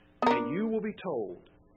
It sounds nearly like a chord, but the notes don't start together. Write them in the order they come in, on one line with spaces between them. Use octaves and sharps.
B3 A#4 D4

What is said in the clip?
and you will be told